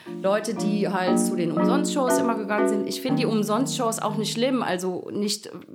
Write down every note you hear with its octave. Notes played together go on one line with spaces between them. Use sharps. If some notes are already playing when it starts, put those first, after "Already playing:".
F3 A3 D4 F4
F3 A3 D4 F4
F#3 A#3 D4 F4 G#4
F#3 A#3 D4 F4 G#4
C#4 F#4 B4 E5
C#4 F#4 B4 E5
D#3 F#3 A#3 D#4
D#3 F#3 A#3 D#4
D#3 G3 C4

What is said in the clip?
Leute, die halt zu den Umsonst-Shows immer gegangen sind. Ich finde die Umsonst-Shows auch nicht schlimm, also nicht,